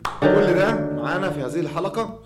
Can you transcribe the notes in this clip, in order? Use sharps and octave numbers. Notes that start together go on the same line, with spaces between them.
D3 D#3 F#3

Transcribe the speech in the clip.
كل ده معانا في هذه الحلقة.